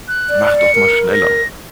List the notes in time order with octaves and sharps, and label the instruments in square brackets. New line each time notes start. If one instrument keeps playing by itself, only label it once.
[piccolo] F#6
[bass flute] D5
[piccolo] C#7
[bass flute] A#4
[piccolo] A#6